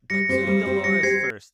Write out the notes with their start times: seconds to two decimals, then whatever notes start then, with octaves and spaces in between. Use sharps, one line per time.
0.10 G3 A#6 C#7
0.29 C4 G4 C5
0.47 G3
0.66 C4 G4 C5
0.84 G3 A#6 C#7
1.03 C4 G4 C5 G#6 C7